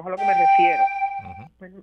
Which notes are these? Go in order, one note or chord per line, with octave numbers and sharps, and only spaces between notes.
G5